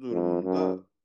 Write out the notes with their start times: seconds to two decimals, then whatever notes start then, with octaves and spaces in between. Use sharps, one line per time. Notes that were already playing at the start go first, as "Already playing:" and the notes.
0.11 F2
0.43 F#2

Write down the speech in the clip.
durumunda